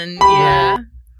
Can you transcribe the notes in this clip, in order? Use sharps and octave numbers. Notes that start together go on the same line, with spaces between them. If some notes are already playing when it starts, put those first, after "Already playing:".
G4 B5